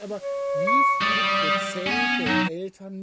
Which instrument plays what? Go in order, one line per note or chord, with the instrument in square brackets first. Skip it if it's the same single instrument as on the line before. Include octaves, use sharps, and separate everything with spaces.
[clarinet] C#5
C#6
[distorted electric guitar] G3 D5 [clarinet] D#6
[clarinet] B3 [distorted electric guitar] C#4 G#5
[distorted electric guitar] F#3 [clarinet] D#4